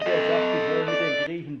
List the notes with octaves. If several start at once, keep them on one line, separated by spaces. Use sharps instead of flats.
A4 D#5
D5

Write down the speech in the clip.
der sagt, die sollen mit den Griechen